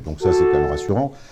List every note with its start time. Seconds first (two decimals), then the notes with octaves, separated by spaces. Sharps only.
0.22 F#4 A4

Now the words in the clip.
Donc ça, c'est quand même rassurant.